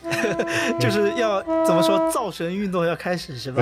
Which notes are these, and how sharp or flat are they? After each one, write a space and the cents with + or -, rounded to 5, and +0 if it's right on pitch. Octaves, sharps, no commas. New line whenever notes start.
E4 +30
E4 -25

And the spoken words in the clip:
就是要怎么说，造神运动要开始是吧？